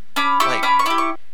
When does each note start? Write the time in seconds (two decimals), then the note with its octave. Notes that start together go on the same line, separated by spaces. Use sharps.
0.16 C#4 B5 D6
0.40 E4 G4 C#6 E6
0.63 C#4 B5 D6
0.79 C#6
0.86 E4 G4 B5 D6
0.98 C#6